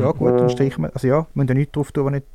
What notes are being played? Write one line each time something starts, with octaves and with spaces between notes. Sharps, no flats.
B2